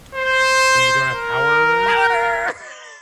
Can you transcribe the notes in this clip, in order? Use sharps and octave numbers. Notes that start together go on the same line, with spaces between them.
C5
A#4